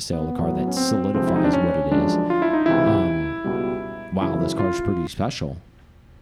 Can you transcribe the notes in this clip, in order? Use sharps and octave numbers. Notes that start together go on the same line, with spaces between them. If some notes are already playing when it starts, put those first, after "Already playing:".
B3
A2 F#3 B3
C#4
C4
D2 C3 F3 G#3 C4
E4
D#4
D4
C#4
F#2 D3 F3 G#3 D4
F4
E4
D#4
C#2 C3 E3 E4
C#2 B2 G3
F#2 C#3 E3 E4
F4